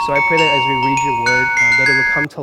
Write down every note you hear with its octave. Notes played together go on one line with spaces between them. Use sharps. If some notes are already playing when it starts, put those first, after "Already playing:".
Already playing: A#5 C#6
C#7
A#5 F7
A#5
D#7
F#6 C#7
C7
F#6
G#6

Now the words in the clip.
So I pray that as we read your word, um, that it would come to